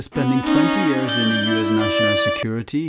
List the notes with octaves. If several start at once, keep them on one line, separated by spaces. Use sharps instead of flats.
B3
C#4 D#4
D5 G6
E4
D5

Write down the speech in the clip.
spending 20 years in the US National Security,